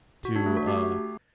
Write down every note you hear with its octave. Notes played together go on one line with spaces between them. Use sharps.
F#4
D4
A3
F#4
G4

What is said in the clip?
to uh